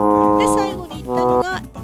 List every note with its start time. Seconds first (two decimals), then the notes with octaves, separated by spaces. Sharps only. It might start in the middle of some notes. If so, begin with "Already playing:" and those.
Already playing: G#2
1.08 B2